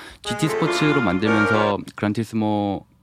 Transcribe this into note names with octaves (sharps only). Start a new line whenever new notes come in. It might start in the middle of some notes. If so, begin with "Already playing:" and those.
G#3
C3 F3 F#3 A3 A4
F#2 E3 D4 F4
F3 C#4 D4 A#4
C#4 F4 G4 B4 C#5 D5